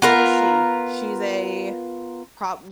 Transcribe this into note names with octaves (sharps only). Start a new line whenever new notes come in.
B3 F4 A#4